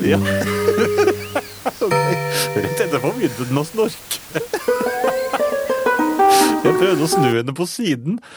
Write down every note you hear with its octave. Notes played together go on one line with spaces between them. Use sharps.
G2
D5
G#4
D3 B4 A#5 A6 A#6 D7
B4
F#5
C5
D5
C#5
C5
B4
D#4
G4
D#4
F#4
G4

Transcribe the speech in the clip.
Ja, Ok. Rett etterpå begynte den å snorke. Jeg prøvde å snu henne på siden,